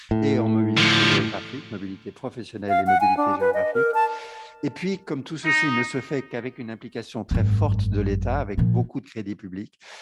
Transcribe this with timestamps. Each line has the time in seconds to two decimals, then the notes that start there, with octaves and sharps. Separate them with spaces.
0.11 A2
0.78 D3 F3
2.69 F5
2.87 F#5
3.00 G#5
3.17 D4
3.40 B4
3.54 D#5
3.74 A#4
3.94 A5
5.44 D#4
7.31 G#1 F#2
8.58 A#2 F3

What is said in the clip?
et en mobilité géographique, mobilité professionnelle et mobilité géographique. Et puis, comme tout ceci ne se fait qu'avec une implication très forte de l'État, avec beaucoup de crédits publics,